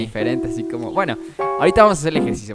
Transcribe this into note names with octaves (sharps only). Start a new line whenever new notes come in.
E4 F#4
G4 C#5 F5 G#5 C#6
G3 G#3 B3 C#4 F4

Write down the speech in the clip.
diferente. Así como, bueno, ahorita vamos a hacer el ejercicio.